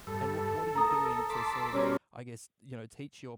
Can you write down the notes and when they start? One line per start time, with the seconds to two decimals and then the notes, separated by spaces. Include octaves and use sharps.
0.07 G2 A4
0.75 A#4 A#5 D#6
1.30 A4 A5 C6 D6 E6 B6
1.72 B2 G3 C#4 A#4 C5 D5